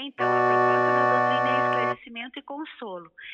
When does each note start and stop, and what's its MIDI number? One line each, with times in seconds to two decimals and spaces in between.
0.20 1.92 47
0.20 1.92 66
0.20 1.92 74